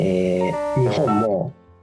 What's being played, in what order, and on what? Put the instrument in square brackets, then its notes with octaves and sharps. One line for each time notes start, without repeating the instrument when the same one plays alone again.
[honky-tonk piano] A#5
[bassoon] D4
G#2
[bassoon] F#4 [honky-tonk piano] A5 E6